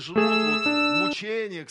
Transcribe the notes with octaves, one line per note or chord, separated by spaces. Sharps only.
A3 G#4 E6
D4